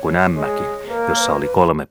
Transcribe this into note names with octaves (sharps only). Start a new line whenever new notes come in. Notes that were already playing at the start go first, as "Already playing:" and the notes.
Already playing: C#5
G#3 C#5
A#3 B4
A#4
C#5
B4
B4